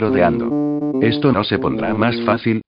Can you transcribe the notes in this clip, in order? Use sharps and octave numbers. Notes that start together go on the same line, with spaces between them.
C3
A#2
D3
D3
C3
D3
C3
A2
A2
A2
A#2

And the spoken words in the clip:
rodeando. Esto no se pondrá más fácil,